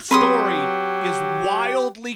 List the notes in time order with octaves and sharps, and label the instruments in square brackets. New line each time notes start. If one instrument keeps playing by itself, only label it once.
[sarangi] F#3 [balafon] C4 G#4 [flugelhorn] G4 [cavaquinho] B4 C6 D#6